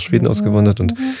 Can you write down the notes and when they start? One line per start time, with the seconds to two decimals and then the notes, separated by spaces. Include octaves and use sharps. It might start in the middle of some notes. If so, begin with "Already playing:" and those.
0.09 F3
0.28 F3
0.32 G#3
0.81 A#3
0.98 C4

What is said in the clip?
Schweden ausgewandert und